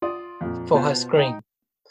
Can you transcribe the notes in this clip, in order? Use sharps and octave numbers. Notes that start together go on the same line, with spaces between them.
F4 D5 D#6
F2 A#2
B2 B3 F4 C5 F5 A5
D#4 G5 D#6